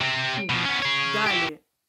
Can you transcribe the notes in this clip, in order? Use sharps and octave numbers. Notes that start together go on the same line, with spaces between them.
C3 C4
B2 F3
B3 C#4
G#4 C#5
E4 G4